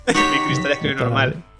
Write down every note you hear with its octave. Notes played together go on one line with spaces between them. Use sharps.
D#4 F#4 G4 C#5 B6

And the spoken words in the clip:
Mi cristal escribe la normal.